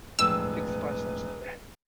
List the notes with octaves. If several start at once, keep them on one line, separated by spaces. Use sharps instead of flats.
E1 F2 A2 B4 E6